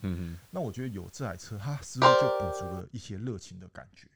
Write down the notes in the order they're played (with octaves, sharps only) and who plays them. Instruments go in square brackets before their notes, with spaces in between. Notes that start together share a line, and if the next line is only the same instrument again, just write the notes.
[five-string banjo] G4 A#4 C5 D5